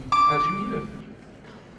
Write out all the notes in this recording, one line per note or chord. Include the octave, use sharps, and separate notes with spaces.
D6